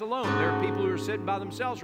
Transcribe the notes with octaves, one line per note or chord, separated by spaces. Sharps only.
G#2 A3 C#4 D4 F#4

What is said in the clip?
alone. There are people who are sitting by themselves